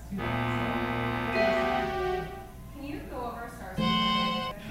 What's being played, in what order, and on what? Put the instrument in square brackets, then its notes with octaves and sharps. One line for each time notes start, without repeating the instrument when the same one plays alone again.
[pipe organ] D2 B3 [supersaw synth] A#2
[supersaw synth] F#4 G4 [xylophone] E5 B6 D#7
[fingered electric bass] E3 F#3 A3 [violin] C5 F#5